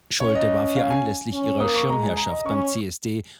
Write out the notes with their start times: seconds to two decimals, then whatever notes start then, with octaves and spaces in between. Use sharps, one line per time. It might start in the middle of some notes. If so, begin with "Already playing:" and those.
0.20 C#4 C#5
0.35 D#5
0.76 F5
0.90 G#5
1.33 C#4
1.60 A#3 D#6
1.76 C#6
1.89 G#3 A#5
2.03 G#5
2.16 A#5
2.31 D#5
2.46 C#4 C#6